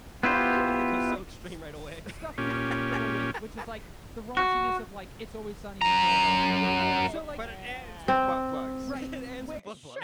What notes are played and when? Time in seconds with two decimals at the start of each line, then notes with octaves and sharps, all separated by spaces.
0.23 B3 E4 F4 G4 C5
2.38 A#2 C#4 G4
4.37 F#4
5.82 F#2 A#5
8.08 C4